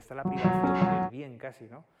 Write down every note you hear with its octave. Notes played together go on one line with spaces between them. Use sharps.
F#3
F#3
C#4
F#3